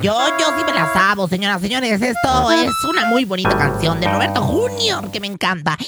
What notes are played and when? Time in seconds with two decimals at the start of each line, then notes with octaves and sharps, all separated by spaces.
0.19 E4 C#5 F5
2.15 F5
2.27 D#2
2.49 E4
2.67 E6
3.02 F5
3.45 G#1 A2 F#3 G3 G#5
4.06 G2 D#4 G5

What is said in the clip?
Yo, yo sí me la sabo, señoras, señores. Esto es una muy bonita canción de Roberto Junior que me encanta.